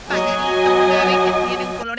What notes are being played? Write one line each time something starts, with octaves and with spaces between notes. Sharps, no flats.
F#3 D#5 G#5